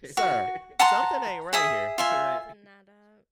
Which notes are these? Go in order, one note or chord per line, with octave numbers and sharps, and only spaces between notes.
F#4
F#5 A5 A#5 C6
G#4 E5 D#6
F4 E5 G#5